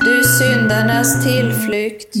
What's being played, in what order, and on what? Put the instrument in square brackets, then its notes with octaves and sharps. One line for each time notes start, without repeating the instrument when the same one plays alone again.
[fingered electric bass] C#4 [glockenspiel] F#6
[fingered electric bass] B2
A3
B2
C#4
B2
A3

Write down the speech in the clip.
Du syndarnas tillflykt.